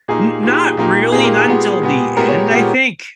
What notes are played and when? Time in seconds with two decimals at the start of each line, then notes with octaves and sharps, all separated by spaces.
0.08 A#2 A#3 D#4 G4 G#4
0.43 A#2 A#3 D#4 G4
0.77 A#2 A#3 D#4 G4
1.12 A#2 A#3 D#4 G4 G#4
1.24 A#4
1.36 G#4
1.47 A#2 G#3 B3 G4
1.82 A#2 G#3 B3 G4
2.17 A#2 G#3 B3 G4 A#4
2.28 C#5
2.51 A#2 G#3 B3 G4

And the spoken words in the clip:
Not really not until the end i think.